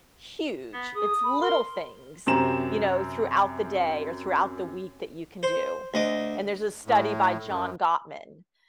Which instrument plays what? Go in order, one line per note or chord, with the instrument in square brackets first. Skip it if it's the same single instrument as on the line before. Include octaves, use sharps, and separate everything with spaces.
[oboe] B3
[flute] G#4 [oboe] D#6
[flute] B5
[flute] A#4 [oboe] C6
[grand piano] F#2 C3 C4 A#5 E7
[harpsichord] C5
D2 D#5 D6
[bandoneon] A2
F#2